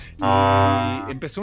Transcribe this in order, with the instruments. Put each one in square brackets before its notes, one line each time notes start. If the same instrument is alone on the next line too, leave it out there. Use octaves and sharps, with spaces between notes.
[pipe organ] G2